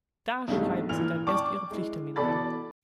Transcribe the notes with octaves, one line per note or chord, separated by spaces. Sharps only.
B1 G2 D#3 G#3 A3
A#2 E3 F6 F7
D5 G5 A5 C#6 D6
G#3 E4
B2 E3 A4 D5 B5 A6